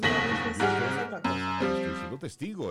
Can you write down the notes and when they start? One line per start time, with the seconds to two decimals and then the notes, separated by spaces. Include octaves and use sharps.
0.03 F#1 D#2 B2 A#6 B6 F#7
0.60 G#2 G3 G#4 F#5 F6
1.24 F#2
1.60 F3 G3 C4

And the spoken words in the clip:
labios de Cintia, es otra cosa, Rey. Estoy siendo testigo,